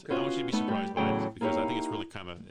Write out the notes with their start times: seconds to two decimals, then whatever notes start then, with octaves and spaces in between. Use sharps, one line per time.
0.10 B3 C#4 F4 F#4
0.53 A3 B3 D#4
0.68 G3 G4
0.97 E2 A2 C#3 F#3 G5
1.41 A#3 D#4 E4 G4 C#5